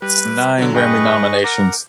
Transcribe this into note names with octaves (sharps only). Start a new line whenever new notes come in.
G3 B4
D3 F#3
G2 G#4 B4 D#5 G5 C#6 G6
A#4 F#5 A#5 D6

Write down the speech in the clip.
nine Grammy nominations.